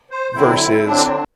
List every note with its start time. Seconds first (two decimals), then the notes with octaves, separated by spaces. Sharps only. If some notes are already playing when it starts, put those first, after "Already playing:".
0.11 C5
0.35 D3 F#3 C4 E4
0.85 D3 F#3 C4 D4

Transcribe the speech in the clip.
versus